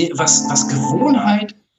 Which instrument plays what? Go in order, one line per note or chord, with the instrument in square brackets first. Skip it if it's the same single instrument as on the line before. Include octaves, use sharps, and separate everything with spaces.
[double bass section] D3 A3 C4 [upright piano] A5
[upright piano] A5
A#5
A5
A5
F5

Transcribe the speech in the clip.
was, was Gewohnheit